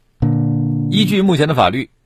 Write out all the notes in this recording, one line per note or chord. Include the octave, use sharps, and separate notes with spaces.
A#2 D3